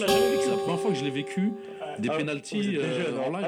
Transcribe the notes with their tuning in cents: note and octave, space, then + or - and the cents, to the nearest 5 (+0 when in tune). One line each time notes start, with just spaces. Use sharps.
G4 +0 C#5 -15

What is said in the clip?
l'a jamais vécu. C'est la première fois que je l'ai vécu. Des Ah, vous pénalties êtes des euh, en live.